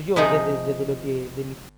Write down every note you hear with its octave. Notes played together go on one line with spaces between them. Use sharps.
C3 F3 G#3 D#4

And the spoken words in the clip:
yo, desde, desde lo que, de mis